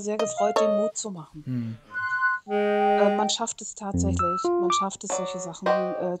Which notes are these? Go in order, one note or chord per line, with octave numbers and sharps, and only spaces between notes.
D#5
F5
A4 C#5 D#5
C6 F#6
G#3 D#5 G5
F2
E6
F4
D6
F#3 D5
F#4 G4 C5 D#5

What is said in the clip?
sehr gefreut, den Mut zu machen. Hm. äh, man schafft es tatsächlich. Man schafft es, solche Sachen äh,